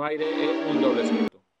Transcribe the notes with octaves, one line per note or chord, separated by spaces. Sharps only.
D4 E4 G4 A#4 C#5
A#3 D4 D#4 G4 G#4 A#4
A3 B3 C#6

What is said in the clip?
no aire é un doble salto.